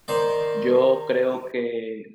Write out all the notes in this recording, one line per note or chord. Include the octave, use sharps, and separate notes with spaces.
D#3 C5 D5